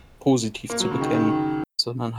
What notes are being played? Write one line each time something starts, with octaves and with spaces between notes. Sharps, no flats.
A#3
F#3
C#3
D#3
D#3